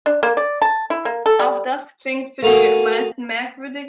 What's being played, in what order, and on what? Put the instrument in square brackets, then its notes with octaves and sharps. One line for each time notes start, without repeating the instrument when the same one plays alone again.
[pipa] D4
A#3
D5
A5
E4
A#3
A4
G3
[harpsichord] A3 A#3 D#4 F#4 G#4